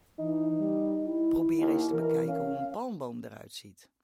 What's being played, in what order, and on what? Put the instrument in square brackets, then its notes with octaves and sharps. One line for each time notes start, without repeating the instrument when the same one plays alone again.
[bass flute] E3 [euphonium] D#4
[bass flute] G3
E4
[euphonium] D#2
[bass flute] E3 [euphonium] A#4
[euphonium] C#4 [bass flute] F5